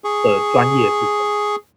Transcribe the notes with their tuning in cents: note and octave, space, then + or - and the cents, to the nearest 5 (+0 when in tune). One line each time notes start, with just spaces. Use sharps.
G#4 +0 C#6 +0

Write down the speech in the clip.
的专业是什么，